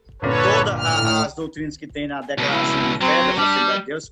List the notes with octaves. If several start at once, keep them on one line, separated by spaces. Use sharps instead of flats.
G1 A#2 A4 B4 C#5
A2 F6
C#2 B2
E4
F#3 C4
G3 D4